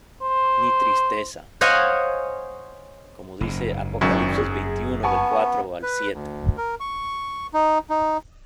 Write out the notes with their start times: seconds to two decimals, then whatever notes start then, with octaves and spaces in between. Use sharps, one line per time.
0.23 C5
1.61 C5 C#5 D#5 F5 F#5 G#5
3.41 F#1 G#2
4.01 G#1 F#2 D4 C#6
4.38 G#4
5.03 B3 G#5 A5 C#6
5.83 B4
6.13 D2
6.57 A#4
6.80 C#6
7.54 D#4
7.90 D#4